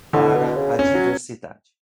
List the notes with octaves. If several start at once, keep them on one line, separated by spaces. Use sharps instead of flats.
A2 D3
B2
C#3
C#4
F#3